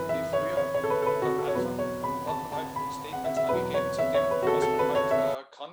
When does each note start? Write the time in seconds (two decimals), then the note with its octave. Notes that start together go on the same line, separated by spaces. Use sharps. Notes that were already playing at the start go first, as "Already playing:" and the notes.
Already playing: F#2 E3 B4
0.09 E5
0.33 C#5
0.57 C#5
0.74 C#5
0.84 A4
0.90 B4
1.02 A4
1.06 B4
1.22 F#4
1.38 A4
1.48 C#5
1.54 E2 B2 F#3 B4
1.79 C#5
2.04 B5
2.27 A5
2.52 A5
2.76 B5
3.13 F#5
3.25 E5
3.37 E5
3.49 E2 B2 F#3 B4
3.74 C#5
3.98 E5
4.15 C#5
4.31 B4
4.43 F#4
4.47 A4
4.62 A4
4.79 B4
4.95 C#5
5.11 E5